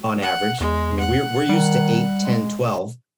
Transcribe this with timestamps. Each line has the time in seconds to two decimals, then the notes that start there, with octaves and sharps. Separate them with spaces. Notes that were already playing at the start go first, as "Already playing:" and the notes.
0.22 F#5
0.60 E2 G#3
0.99 F#5
1.49 D#3 G3
2.21 G#3